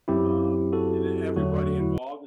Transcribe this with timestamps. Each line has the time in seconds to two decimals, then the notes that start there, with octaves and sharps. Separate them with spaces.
0.08 F#2 F#3 C4 E4 G4
0.73 F#4 A4
1.36 E2 D3 F#3 A3 F#4
1.58 F#4
1.80 E4